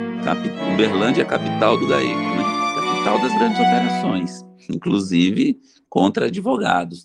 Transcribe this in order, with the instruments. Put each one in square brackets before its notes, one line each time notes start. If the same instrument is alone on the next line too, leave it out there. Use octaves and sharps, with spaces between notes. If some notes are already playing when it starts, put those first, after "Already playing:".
Already playing: [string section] A2 F#3 A#3
[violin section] D#5
[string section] D#3 F#3 A3 C#4 E4 [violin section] E5
[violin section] F#5
[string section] A2 E3 G#3 [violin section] G5
[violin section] C#6
[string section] F3 A3 D4 F4
[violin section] D6
[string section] F#3 B3 D4 F#4
[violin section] A5
[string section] F#3 B3 E4 [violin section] F#5